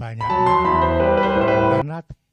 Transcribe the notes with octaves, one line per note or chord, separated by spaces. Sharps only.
B5
F#3 A5
C6
E2 B5
C5
G3 B4
B4
C5
A2
C5
B4